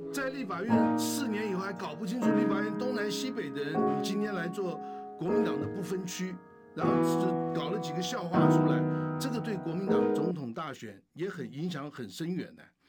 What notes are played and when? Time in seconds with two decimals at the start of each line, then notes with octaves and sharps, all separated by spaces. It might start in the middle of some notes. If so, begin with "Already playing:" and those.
Already playing: C#3 E3
0.68 A#2 A#3 D#4
2.22 C#3 G#3 D#4 G#4
3.75 G#3 C#4 F#4
5.28 A#3 D#4 G#4
6.81 E3 B3 F#4
8.33 D#3 F#3 B3 E4
9.87 G#3 B3 D#4 A#4